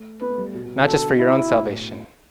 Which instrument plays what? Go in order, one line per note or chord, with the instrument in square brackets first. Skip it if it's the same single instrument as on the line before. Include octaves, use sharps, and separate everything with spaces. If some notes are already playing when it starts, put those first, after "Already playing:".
Already playing: [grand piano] A3
[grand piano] B3 [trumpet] B4
[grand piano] A3
G3
B2
B2
D3
[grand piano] B2 [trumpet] A4
[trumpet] E4
[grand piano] A2